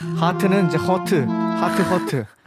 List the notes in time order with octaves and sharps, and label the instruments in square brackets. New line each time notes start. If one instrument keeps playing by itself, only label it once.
[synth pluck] E3 [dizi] F4
[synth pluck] E3 [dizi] G4
[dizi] G4
[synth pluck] F3 [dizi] F4
[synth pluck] F3
F3
F3
F3 A3
[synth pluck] F3 A3 [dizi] E4